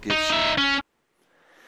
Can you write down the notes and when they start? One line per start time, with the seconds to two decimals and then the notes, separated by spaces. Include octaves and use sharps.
0.11 D#4
0.31 D#4 E5
0.58 C#4